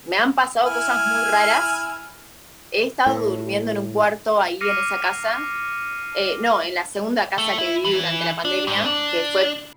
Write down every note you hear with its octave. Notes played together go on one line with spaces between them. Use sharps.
E4 G#5 F6
A2
D6 F6 A#6 C7 C#7 D#7
A3
E4
E3
D4
G#2
D4